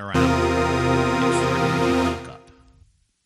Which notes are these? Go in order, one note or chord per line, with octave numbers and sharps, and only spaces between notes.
E2 C3 C4 F4 A#4 D#6